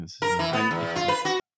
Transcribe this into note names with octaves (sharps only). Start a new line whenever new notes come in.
A#4
E3
B3
E2
F4
B4
F#4